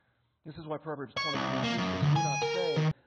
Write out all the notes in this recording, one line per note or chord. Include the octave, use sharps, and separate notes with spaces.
C#5
C2
A#3
F#2
D2
G#5
A#4
D#3